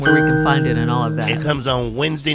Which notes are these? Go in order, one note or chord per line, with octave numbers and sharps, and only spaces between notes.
D#3 F#6 G6